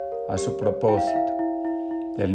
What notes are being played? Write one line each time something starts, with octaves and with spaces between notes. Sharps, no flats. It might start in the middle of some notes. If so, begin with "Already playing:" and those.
Already playing: G4 C#5 F5
A#4
G4
C#5
E4 G5
F5
E5
E4 F5
E4
E4
E4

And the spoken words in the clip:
a su propósito. Del